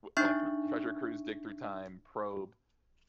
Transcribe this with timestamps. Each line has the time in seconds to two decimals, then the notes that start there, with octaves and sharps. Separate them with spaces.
0.17 D4 D#4 E5 C#6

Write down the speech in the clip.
Definitely. Treasure Cruise, Dig Through Time, Probe,